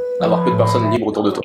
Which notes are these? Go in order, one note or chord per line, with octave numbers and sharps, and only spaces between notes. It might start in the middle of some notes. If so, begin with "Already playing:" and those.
Already playing: B4
F3
B5
A2
E5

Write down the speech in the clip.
d'avoir peu de personnes libres autour de toi.